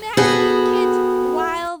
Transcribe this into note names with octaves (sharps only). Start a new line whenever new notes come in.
B3 F#4 G#4 A4 G5